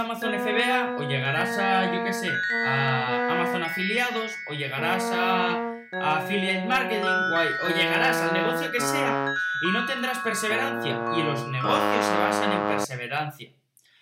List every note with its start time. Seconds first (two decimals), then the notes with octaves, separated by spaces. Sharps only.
0.22 B3 G#6
1.25 G#6
1.36 A#3 A#6
2.28 F#6
2.34 G#6
2.43 A#6
2.50 A#3 B6
3.08 B3
3.65 C#7
3.73 B6
3.81 C#7
4.79 A#3
5.93 F#3 G#6
7.03 E6
7.07 F#6
7.36 A#6
7.65 E3 G#6
8.78 C#3 E6
9.27 G#6
9.36 F#6
9.65 C#6
10.50 A#2
11.07 C#6
11.61 E6
11.64 G#2 D#6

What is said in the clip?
Amazon FBA o llegarás a, yo qué sé, a Amazon afiliados o llegarás a, affiliate marketing o llegarás al negocio que sea y no tendrás perseverancia. Y los negocios se basan en perseverancia.